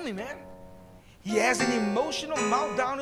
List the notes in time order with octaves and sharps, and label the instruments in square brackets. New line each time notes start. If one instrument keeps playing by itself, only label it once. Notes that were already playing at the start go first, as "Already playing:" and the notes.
[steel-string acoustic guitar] F#2
C4 F4
[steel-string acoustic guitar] A#3 C5 C#5 [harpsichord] F#4 G4 A5
[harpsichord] G#3 B3 B5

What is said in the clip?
me, man. He has an emotional meltdown